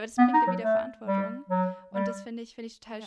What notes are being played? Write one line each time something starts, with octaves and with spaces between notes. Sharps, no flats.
B3
D#4
F#3
A3
G3
F#3
G3